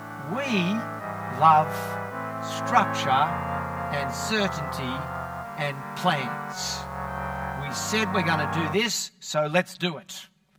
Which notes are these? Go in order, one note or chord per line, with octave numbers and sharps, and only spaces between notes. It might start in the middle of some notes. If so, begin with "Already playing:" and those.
Already playing: A2 E3 A3 D4 F#5
D#5
G#2 E3 G3 D#5
B4
A2 E3 A3 C4
C#5
F2 C#3 F3 A#3 F5
F5
E2 C3 F3 E5
F5
D3 G3 A#3
F#5
D2 C#3 F#3
G5
G2 D#3 F#3 A#3
G#5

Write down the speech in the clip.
we love structure and certainty and plans. We said we're going to do this, so let's do it.